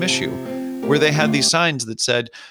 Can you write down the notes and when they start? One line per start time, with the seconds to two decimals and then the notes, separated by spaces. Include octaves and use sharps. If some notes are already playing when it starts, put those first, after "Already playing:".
Already playing: C3
0.08 F3
0.45 C4
0.82 D2 G4 A#4
1.07 F4
1.15 G4
1.20 D2 F4
1.32 G4